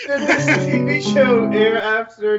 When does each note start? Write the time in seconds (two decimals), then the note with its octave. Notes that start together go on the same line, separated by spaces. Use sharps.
0.21 D4
0.38 C#3
0.55 F#3
0.73 B3
0.88 G4
1.05 G#3
1.22 C4
1.40 E4
1.55 G#4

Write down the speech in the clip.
this TV show air after